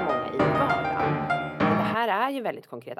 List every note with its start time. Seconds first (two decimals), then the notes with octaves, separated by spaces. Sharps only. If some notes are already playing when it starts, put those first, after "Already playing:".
Already playing: D#2 D#3 F5
0.09 D#5
0.39 D2 C3 D#3 D5
0.55 D#5
0.70 F5
0.84 G5
0.99 D#2 D3 G5
1.30 F5
1.60 A#1 G#2 D#3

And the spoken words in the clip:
många i vardagen. Mm. Men det här är ju väldigt konkret.